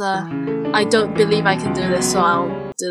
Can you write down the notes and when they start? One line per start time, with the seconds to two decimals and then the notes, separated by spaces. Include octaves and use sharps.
0.14 E3
0.31 C#3
0.47 A3
0.65 D4
0.81 A2
0.98 A1
1.15 E3
1.32 A1
1.49 B2
1.65 C#2
1.82 F#3
1.99 B3
2.16 G3
2.33 C#3
2.49 C#4